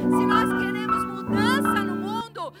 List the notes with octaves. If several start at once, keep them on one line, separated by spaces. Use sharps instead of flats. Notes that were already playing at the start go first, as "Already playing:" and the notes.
Already playing: B2 F#3 B3 D4
B5 D6
E6 G6
D6 F#6
C#6 E6
A2 G3 D4
E6 G6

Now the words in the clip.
se nós queremos mudança no mundo,